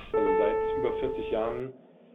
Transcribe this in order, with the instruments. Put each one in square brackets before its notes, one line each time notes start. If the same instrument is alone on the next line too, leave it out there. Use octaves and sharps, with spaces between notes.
[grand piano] A4
A4